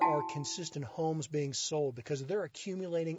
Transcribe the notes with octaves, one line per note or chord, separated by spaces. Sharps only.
E4 F#4 F#5 G#5 A5